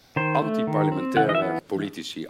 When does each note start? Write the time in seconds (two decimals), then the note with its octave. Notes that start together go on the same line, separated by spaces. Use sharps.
0.16 D#3 C5
0.41 A3
0.67 D#3
0.92 C4
1.17 E3 F#5
1.29 D#5
1.35 E5
1.42 B3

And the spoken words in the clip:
anti-parlementaire politici, ja.